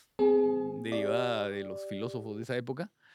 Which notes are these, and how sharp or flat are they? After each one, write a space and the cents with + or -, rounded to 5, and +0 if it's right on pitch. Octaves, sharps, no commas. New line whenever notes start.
C4 -25 G#4 +0 G#5 +45
G4 +0 D5 +0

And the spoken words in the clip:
derivada de los filósofos de esa época,